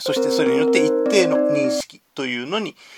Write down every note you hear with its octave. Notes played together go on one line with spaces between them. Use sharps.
C5
C4 A#4
C4 A#4
A#4
D#4 C5
C4 D5
C5
D#4 D5
C4